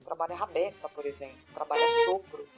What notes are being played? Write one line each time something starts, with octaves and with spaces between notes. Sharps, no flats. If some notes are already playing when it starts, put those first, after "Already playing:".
A#4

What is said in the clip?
trabalha rabeca, por exemplo, trabalha sopro.